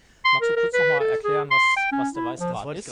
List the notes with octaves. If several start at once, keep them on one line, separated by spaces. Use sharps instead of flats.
C6
A#4
A#4
B4
A4
G#4
C6
G5
C#4
E4
F3